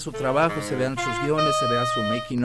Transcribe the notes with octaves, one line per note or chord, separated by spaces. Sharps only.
A3
G#2
F4
D#5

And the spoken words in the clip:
su trabajo, se vean sus guiones, se vea su making